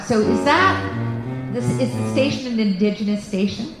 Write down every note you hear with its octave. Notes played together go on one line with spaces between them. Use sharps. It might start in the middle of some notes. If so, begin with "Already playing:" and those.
F#2
G2
A#2
C3
B2
A2